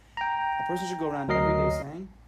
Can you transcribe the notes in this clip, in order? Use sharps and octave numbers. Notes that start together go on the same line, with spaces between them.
G5 A#5
D2 F#3 A#4 D#5 C7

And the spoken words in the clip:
A person should go around every day saying,